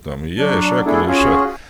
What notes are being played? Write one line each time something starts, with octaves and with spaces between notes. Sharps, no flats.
F#3 D4
A3 B3 D4 E4 G#4 A4
C#4 F4 F#4 G#4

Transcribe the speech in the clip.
Там, и я, Ишак или Ишах.